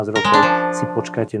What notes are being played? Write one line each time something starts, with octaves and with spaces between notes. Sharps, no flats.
A#4
G#3
D4
F3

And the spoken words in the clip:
rokov si počkáte